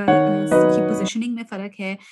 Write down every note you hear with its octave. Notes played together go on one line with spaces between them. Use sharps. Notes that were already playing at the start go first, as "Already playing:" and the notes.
D#3 C#5 F#5
F#3 D#4 B4 D#5